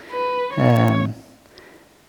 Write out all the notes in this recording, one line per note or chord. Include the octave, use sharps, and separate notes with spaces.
B4
C#5